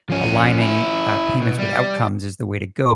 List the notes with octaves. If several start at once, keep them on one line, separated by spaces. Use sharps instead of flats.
F3 C#4
C#4 E4
B2
G3